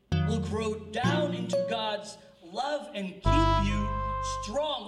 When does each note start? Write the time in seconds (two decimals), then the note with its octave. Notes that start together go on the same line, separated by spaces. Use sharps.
0.12 F2 D#3 F#3
1.04 A#2 F3 F#3 E4 F4
1.53 C#5
3.26 G1 E4
3.71 C5